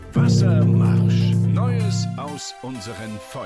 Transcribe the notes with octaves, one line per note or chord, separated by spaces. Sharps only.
A2 C#3 F3 A#3